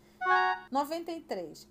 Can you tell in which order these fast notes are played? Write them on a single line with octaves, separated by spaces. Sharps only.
F#5 F#4 G#5 A#5